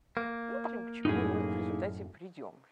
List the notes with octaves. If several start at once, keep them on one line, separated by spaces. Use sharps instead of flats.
A#3
F#2 A2 D#4 E4 G#4